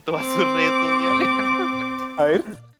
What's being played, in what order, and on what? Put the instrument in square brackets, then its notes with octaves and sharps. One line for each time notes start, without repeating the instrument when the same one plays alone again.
[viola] C4 D6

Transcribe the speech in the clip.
todas sus redes sociales. A ver,